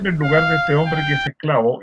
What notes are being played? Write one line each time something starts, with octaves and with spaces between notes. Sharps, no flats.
F5
G5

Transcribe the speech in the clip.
en el lugar de este hombre que es esclavo